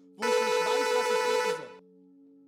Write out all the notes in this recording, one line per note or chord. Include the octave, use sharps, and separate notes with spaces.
A4 B4